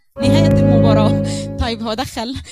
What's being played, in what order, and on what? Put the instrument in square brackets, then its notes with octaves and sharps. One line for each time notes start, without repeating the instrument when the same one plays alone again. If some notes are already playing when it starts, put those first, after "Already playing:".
[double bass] G#1 C#4